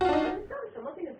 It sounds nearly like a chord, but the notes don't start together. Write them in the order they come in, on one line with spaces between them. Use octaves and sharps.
F#4 F4 D4 D#4